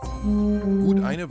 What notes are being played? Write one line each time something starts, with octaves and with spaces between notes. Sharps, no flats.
G#3
G3